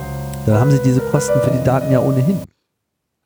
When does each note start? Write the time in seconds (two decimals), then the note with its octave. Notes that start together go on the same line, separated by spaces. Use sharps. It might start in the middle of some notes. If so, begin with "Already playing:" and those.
Already playing: C#2 C#3 F#3 C5
0.52 B4
0.98 A#4
1.13 B4
1.28 D5
1.43 F2 C#3 E3 D#5
1.81 D#5
1.89 D5